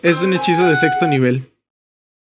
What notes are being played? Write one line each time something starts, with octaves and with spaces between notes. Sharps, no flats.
C4
G#5
F#5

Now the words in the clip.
Es un hechizo de sexto nivel